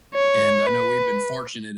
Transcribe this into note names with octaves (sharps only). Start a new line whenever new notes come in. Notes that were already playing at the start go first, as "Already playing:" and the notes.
C#5
B4